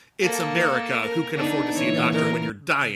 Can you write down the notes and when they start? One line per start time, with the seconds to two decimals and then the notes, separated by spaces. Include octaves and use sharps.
0.21 A#3 A4
1.03 A#4
1.36 D3 B3 D4 D#4
1.75 A#2 E3 C#5
2.12 A#4